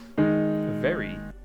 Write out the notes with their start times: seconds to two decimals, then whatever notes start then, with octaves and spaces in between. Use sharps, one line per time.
0.17 D#3 G#3 D#4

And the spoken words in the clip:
very